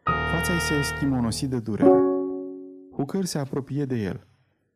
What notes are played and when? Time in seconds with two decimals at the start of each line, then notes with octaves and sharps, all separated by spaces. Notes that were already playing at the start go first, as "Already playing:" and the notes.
0.07 D#1 A#4 D#6
1.82 C#4 F#4